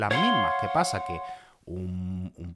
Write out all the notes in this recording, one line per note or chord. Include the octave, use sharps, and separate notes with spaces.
C#5 F5 F#5 C6